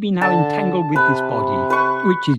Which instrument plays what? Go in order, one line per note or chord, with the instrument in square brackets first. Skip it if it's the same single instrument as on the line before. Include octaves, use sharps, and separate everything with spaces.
[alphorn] D3 [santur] A5
[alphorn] C3 [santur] B4
[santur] B4 C#6